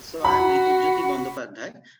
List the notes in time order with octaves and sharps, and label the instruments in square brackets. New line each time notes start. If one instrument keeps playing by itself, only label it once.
[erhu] F#4 [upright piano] B5